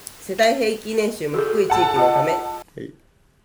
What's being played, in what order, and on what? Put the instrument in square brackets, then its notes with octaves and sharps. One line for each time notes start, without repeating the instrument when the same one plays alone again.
[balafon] F#4 G#4 A4
[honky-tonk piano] F#5 A5 E6
[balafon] F4 D#5